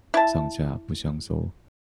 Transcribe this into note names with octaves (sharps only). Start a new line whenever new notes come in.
E4 A5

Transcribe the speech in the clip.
上下不相收，